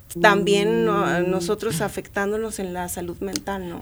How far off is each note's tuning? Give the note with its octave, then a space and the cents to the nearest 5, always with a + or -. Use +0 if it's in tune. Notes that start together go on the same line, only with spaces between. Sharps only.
F3 -25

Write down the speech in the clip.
también nosotros afectándonos en la salud mental, ¿no?